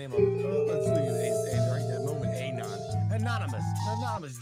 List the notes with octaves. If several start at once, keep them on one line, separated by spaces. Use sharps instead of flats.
G#4
A#2 F3 G4
G#4
A4
D#5
A#2 F3 E5
F5
E5
A#2 F3 E5
F5
F5
A#2 F3 E5
E5
F5
F5
G#2 E3 F#5
G5
A5
G#2 E3 G#5
A#5